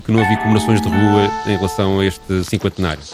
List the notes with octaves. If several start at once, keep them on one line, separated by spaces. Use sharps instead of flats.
F#5 A5
A3 D#4 G4 G#4
A4 F#5